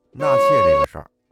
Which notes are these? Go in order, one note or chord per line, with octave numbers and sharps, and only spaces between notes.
C#5